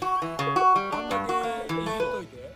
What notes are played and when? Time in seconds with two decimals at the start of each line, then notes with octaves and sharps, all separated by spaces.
0.02 F#4
0.22 E3
0.39 C#3
0.56 F#4
0.76 G3
0.92 D4
1.11 G2
1.29 F#4
1.43 A#3
1.69 E3
1.86 A3
2.00 B4